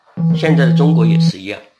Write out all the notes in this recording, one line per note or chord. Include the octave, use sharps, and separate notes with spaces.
E3
D#3
E3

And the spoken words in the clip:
现在的中国也是一样。